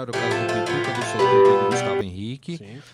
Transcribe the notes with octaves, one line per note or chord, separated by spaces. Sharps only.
A2 F3 B3 G4
F4 A4
F4 A4
A2 F3 B3 F4
G4
B4
F4 A4
B2 G3 B3 G4 B4
F4 A4
B2 G3 B3 G4